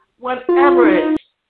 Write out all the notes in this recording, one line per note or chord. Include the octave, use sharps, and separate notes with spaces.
F4
D#4